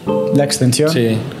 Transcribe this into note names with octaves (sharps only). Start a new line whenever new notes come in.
D3 G3 G#3 A4 C5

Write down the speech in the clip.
La extensión. Sí.